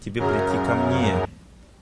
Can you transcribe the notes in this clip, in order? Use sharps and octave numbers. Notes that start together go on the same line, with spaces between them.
F#2 C#3 A#4